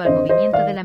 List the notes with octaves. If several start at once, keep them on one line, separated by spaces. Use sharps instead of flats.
F2 D3 C5 D#5
C5 D#5
D#3 D5 F5